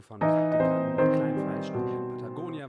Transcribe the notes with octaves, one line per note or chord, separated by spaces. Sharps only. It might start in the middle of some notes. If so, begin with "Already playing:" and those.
E3 D#4 D#5
D#5
E3 C4 C5
D#3 C4 C5
G3
B2